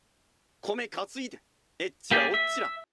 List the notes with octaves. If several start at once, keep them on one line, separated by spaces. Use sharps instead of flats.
A#3 G4 G#4 D5
E5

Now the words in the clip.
米担いで、えっちらおっちら、